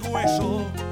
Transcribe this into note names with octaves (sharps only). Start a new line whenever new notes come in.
G#5
D#3 D#5 F#5
G#3 B3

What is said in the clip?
hueso